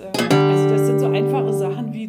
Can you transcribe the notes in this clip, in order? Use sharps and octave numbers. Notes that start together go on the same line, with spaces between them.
A#2 G#4
D3 G3